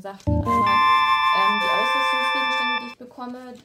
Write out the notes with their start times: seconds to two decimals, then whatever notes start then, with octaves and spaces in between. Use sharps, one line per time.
0.27 E2 A2 D4
0.46 A#3 C6
0.67 A5 D6 A6
1.60 C5